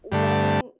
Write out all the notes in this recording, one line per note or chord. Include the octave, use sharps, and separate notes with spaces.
G2 D3 A3